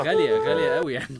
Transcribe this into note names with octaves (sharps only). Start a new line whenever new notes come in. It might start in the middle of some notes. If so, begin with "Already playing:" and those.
A4
A4
B4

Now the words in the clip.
غالية غالية قوي يعني.